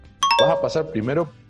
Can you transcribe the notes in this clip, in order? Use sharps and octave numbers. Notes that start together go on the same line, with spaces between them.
C#6
A#5
C#5